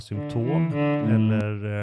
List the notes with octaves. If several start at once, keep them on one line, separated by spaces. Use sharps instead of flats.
D3
E3
D3
A2